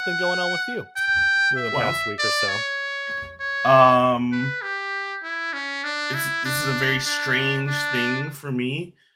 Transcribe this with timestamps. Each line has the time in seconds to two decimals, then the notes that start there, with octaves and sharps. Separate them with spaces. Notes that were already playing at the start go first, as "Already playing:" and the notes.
Already playing: F#5
0.96 G5
1.57 E5
2.19 D5
2.49 C#5
3.40 C#5
4.32 B4
4.62 G4
5.23 E4
5.53 C#4
5.84 D4
6.14 E4
6.45 D4
7.06 D4
7.67 D4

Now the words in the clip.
been going on with you the Well- past week or so? Um it's this is a very strange thing for me.